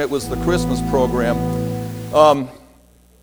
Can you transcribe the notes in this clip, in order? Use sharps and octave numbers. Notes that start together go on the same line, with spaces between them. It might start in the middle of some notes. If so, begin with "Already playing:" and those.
A1 B3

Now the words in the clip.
It was the Christmas program. Um,